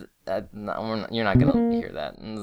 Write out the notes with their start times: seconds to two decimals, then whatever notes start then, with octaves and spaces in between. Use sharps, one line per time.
1.35 B2
1.41 D3
1.48 C#4
1.54 A#3